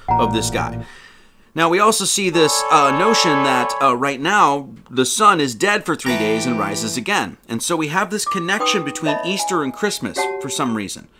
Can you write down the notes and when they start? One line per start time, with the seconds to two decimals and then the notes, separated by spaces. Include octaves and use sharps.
0.08 A1 A#2 F#5 A#5
2.34 A4 C#5 D5 G#5 B5
6.06 E3 A3 G4 B4 A#5
8.26 D6
8.59 D#4 B4 G5 C6 C#6 D#6
9.06 C#5 D#5 E5 A5 B5
9.39 G#5
10.16 F#4 G4 C#5 F#5 A5
10.66 C#6